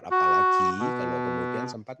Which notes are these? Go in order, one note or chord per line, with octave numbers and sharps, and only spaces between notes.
F#4
B2